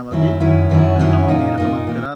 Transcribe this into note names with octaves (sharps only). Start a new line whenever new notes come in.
F#2 D#3 F#3 C#4 E4
F#2 D#3 F#3 C#4 E4
F#2 D#3 F#3 C#4 E4
F#2 D#3 F#3 C#4 E4
A#2 A#3 D#4
A#2 A#3 D#4
A#2 A#3